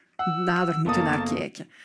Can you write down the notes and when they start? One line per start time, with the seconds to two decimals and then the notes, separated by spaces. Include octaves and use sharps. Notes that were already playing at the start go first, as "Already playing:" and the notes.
0.19 F#5 E6
0.86 F#1 A#3 B3 A4 A5 D#6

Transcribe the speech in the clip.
nader moeten naar kijken.